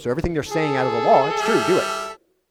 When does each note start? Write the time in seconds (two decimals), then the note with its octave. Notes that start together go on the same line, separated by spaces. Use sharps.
0.51 G#4 A4
1.40 G3 E5